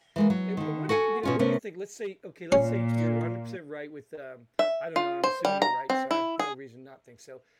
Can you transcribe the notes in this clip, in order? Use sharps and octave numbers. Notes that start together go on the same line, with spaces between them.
E3 G#3 A#3
F#3
D3 D#3
F#4 A4 F#5 G#5
B2 C#4 F4
C3 A3 B3 C#4 A#4
A#2 C#4
E5
F4
C5
G3
A#5
C4
E4
G#4